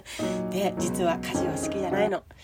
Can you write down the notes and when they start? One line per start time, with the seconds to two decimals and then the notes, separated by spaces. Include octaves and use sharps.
0.19 A#2 F#3 D#4
0.77 C#2 B2 F#3
1.34 F2 D#3 G#3 C#4
1.63 D#4
1.91 C#3 F#3 F#4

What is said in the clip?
で、実は家事は好きじゃないの。